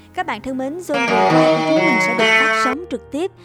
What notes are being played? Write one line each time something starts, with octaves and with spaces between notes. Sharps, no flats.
A#3
F#2
D#3
F#3
A3